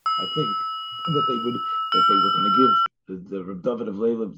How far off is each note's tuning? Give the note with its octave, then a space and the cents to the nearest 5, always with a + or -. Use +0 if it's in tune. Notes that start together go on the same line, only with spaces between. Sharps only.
E6 -15
E6 -10
E6 +45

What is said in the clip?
I think that they would that they were going to give the, the Rab David of Lelov